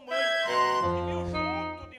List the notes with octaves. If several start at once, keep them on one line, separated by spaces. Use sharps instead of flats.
E5 G6 G#6
B2 A#5 C6 F#6
F2 F3
D#4